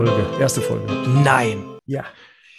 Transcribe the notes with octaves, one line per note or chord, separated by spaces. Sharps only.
C3 E3 A3 C4 C5
C5
A4
B4
C3 G#3 C4 G#4
G#4
F4
A4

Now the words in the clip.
Folge, erste Folge habe ich. Nein. Ja.